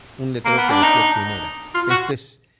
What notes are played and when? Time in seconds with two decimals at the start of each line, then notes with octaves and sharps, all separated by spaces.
0.45 A#3
0.58 B3
0.70 D4
0.83 D#4
1.74 F4
1.90 F#4